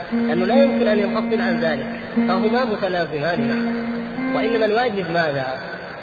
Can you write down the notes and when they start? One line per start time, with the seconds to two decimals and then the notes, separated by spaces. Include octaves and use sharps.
0.11 A#3
0.52 A#3
0.92 A#3
2.13 A#3
3.35 A#3
4.16 C4